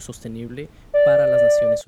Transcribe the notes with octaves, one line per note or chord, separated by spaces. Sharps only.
D5